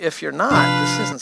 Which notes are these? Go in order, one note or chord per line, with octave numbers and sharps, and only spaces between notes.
C3 F3 D4 B4 F5